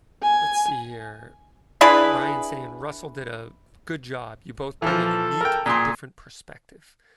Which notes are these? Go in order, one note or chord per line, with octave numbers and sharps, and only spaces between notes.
G#5
D4 E4 G#4 B4
E3 F3 A4
A#4 G5
A#2 G#4 C6